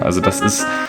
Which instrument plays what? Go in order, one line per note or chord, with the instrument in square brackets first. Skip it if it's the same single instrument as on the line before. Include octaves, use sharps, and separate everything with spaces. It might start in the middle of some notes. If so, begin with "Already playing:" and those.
Already playing: [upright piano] C#4
[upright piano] C#4 [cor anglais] A4
[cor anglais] G#4
[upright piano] C4 [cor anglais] D#4